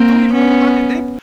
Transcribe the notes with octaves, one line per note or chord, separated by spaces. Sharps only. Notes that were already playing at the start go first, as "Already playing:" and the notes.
Already playing: A#3 C4
B3 C#4